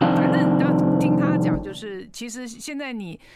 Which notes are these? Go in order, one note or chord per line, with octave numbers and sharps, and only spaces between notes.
C2 F2 D#3 C4 D4 F5